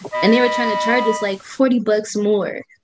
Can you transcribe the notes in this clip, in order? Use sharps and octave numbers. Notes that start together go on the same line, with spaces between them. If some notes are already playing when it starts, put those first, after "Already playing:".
D#5 B5